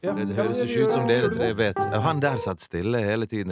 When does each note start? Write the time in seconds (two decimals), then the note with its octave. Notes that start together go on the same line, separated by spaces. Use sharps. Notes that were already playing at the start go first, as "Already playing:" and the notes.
0.07 G3 D4
0.40 G#3 F4
0.89 A#3 B3 G4
1.19 F2 G6
1.77 G#2 G4
2.27 A#4 B4